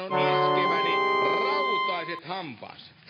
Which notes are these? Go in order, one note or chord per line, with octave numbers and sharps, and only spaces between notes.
D3 F#3 C6
C2 G#3 G4